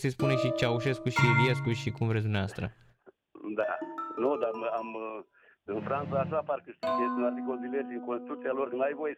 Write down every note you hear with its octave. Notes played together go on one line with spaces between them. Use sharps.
E4 D5 D#5
C#3 A#5 C#6 F6 C7
D#5
E4
E6
A4
A4
B5
B5
F2 G#2 D3 F3
B3 E5 C6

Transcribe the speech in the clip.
să-i spuneți și Ceaușescu și Iliescu și cum vreți dumneavoastră. Da. Nu, dar mă- am... uh, În Franța așa parcă știu că este un articol de lege în Constituția lor că n-ai voie